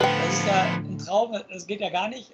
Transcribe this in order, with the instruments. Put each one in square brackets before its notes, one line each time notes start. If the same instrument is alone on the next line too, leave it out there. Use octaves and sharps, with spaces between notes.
[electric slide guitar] A2 D3 A4 [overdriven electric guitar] F3 B3 [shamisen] B4 G5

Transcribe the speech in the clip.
Das ist ja ein Traum, das geht ja gar nicht.